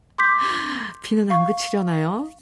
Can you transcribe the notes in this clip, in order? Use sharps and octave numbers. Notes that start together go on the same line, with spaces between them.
C6 D6 G6 B6
F5 C#6